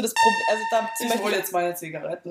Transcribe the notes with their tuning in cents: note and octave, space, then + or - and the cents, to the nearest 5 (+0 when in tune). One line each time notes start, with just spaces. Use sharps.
A#5 -45